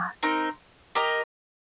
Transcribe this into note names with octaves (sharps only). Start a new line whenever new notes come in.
C4 D#4 A#4
G4 A#4 D#5